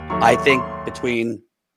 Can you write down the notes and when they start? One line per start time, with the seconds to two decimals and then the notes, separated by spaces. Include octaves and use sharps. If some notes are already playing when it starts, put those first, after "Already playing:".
Already playing: D#2
0.10 D#3 F#3 A3 C#6
0.30 C#6
0.50 C6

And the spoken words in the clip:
I think between